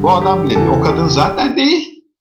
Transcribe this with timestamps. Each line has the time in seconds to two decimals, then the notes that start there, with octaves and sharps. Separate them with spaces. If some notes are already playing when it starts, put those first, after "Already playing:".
Already playing: G2 D3
0.21 G4
0.55 E2 C#3 E3 A4
0.89 G4